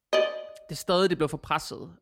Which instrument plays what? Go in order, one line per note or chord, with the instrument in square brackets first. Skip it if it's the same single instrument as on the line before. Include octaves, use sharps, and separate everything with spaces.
[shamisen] D5 D#5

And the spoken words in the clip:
det stadig, det blev for presset.